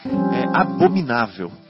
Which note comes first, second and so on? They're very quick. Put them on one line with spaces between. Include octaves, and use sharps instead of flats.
C4 C#4 G3 F3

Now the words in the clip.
é, abominável,